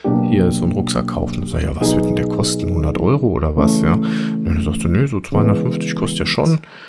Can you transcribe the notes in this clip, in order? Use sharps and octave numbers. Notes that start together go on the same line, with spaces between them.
B2 F#3 A#3 D4 G4
B2 F#3 B3 D#4 G#4
C#3 E3 A3 C#4
C#3 E3 G#3 B3